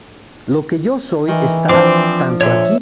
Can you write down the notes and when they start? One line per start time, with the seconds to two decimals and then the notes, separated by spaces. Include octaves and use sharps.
1.28 D#3 E3
1.69 F3 C4 D4 D6
2.41 A#2 D3 C#5 E5